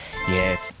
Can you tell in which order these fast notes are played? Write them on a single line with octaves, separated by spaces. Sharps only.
A4 C6 C5 E5